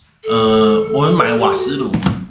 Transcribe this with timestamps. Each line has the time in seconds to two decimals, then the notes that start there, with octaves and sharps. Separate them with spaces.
0.24 A4
1.16 B4
1.27 A4
1.38 G4
1.57 F#4